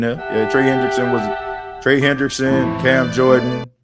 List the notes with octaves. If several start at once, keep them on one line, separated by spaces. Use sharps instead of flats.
G4 E5 F#5 A5
D6 G6
F2 A2 E3
D5 F#6 G6
A3 B3